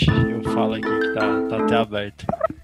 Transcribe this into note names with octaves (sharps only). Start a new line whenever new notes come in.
A3 C4 E4 A4 A6
A3 C4 E4 A4
C4 E4 A4 A6
G6
C4 E4 A4 F6
A3 D4 A4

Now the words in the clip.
Eu falo aqui que tá, tá até aberto.